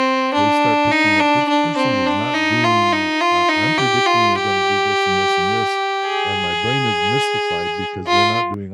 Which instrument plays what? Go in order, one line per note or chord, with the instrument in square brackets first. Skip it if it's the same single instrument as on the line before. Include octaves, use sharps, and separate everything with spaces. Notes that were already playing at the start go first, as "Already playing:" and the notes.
Already playing: [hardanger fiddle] C4
D4
D#4
D4
D4
C4
D4
D#4
F4
D#4
F4
D#4
G4
F4
G4
G#4
F4